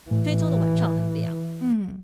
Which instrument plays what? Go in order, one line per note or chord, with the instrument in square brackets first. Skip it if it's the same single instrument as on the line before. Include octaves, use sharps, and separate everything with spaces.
[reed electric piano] A2 [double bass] E3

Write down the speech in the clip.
非洲的晚上很凉，嗯。